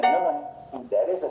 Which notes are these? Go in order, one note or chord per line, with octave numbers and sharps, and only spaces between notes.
D5 F5 F#5 A#5